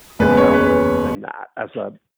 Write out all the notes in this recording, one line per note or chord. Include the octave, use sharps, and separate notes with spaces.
F#1 E2 C#3 G#3 B4
C#5
B4